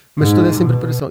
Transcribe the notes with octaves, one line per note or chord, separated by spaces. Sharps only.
G#2
B2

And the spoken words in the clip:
Mas toda essa preparação.